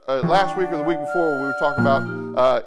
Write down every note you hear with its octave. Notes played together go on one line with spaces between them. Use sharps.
E3 F3 D4 G5 C#6
D5 F#5
F6
A#2 F3
A#3 D#4 G4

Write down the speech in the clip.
uh, last week or the week before when we were talking about uh,